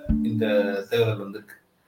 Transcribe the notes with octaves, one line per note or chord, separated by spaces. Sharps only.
A3 D4